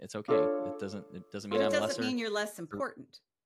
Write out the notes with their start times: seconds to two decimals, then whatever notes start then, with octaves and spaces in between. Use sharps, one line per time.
0.28 D4 F4 A4 C#5
1.51 F4 A4 C#5